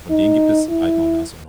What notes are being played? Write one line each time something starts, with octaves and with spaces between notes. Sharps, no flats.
D#4
E4